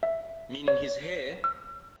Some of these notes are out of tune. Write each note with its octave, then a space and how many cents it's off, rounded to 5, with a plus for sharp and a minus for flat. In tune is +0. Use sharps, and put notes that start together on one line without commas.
E5 +5
C#5 +25
E6 +45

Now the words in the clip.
meaning his hair,